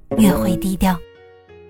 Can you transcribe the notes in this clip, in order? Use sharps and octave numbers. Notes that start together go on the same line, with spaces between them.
C#3
B2
C#3
D3
A2